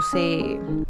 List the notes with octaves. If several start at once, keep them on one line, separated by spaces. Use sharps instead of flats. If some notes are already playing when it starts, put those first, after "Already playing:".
Already playing: D#6
C#4
G#3
D#3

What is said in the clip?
se,